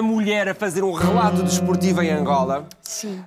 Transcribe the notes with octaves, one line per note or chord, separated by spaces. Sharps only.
F#2 F3 F#3